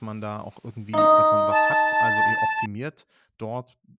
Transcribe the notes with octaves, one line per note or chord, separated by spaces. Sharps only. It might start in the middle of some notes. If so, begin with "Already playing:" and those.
D#4 D#5
A5